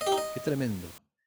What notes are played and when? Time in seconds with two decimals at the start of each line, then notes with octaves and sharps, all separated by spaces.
0.01 D#5
0.07 G4
0.12 D#4
0.18 D#5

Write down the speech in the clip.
Qué tremendo.